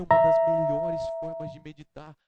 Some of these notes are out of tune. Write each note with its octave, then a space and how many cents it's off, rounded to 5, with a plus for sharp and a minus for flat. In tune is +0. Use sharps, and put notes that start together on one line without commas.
E5 +0 A#5 +0